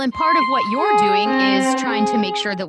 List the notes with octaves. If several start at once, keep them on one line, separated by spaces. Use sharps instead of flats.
C6
G#4
C4
G#4